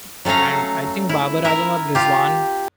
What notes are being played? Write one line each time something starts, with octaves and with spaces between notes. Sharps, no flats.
F#3 A3 C#4 F5 A#5
E4
E4 A#4 E5
F4 G4